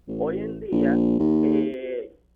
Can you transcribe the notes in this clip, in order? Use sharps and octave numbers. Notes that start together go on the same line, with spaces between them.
A1
A#1
D#2